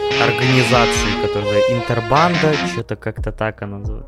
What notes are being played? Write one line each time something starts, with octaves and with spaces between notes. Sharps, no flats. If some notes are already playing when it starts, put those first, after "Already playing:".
Already playing: G#4
C3
C#3
C3
A#2
C3
A#2 G#4
C5
F4
G#2
F#2
F2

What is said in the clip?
организации, которая называется Интербанда, что-то как-то так она называется.